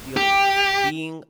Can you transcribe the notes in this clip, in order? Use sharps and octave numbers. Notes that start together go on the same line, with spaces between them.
G4